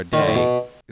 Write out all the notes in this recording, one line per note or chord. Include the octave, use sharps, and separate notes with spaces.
D#3
D3
A2
B2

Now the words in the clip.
a day,